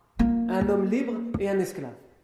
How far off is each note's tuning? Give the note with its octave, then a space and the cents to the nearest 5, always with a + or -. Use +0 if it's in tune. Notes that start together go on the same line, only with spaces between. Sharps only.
A#3 +0 F4 +0